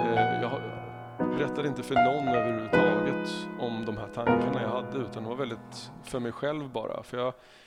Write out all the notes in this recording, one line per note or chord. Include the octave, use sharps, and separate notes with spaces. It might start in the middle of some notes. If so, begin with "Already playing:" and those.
Already playing: A#2 F3 B3 G#5
F#5
F#3 B3 D#4
F5
F5
D#5
F3 G#3 D#4 B4
B2 G#3 B3 F4 A#4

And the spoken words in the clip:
Jag berättade inte för någon överhuvudtaget om de här tankarna jag hade utan det var väldigt för mig själv bara. För jag,